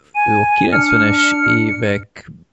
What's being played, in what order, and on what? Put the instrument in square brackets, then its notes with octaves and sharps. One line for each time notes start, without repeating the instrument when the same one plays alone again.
[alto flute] G#5 [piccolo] D#7
[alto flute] D4 [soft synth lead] F6 [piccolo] C#7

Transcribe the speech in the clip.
ő a 90-es évek